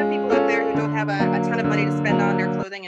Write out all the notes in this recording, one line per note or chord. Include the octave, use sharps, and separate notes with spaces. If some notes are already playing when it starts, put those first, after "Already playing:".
Already playing: G#3 C#4 F4
C#4 F4 A4
D3
F#3 A#3
D3
F#3 A#3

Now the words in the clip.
of people out there who don't have a, a, ton of money to spend on their clothing